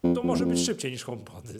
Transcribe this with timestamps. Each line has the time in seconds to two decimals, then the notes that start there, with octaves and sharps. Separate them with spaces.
0.04 F2
0.23 F2
0.34 E2
0.39 F#2
0.44 F2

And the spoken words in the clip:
to może być szybciej niż HomePody.